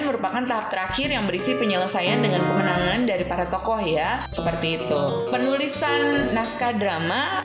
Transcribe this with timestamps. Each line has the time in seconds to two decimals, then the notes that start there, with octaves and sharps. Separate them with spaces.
1.39 G#4 D5
2.06 D3 G#3
2.35 D#4 F#4 F5 C6
4.21 G5
4.37 E3
4.80 B2
4.96 F#3
5.08 A#3
5.27 B2
5.43 C#5
5.73 D4
5.86 A#2
6.12 B2
6.28 A2
6.44 D4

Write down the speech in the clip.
merupakan tahap terakhir yang berisi penyelesaian dengan kemenangan dari para tokoh ya, seperti itu. Penulisan naskah drama